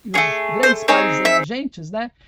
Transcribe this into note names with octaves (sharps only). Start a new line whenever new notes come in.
A3 C#4 G#4
C5
C4 D#4 G#4 C#5
E5